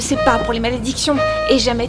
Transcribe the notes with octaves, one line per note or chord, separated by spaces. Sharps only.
D#5
D#5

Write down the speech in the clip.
sait pas pour les malédictions, et jamais